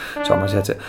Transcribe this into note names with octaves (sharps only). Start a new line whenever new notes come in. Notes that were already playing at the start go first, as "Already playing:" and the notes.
D4